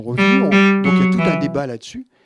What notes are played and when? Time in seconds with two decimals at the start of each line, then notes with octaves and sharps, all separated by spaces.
0.18 G3
0.52 G3
0.84 F#3
1.18 E3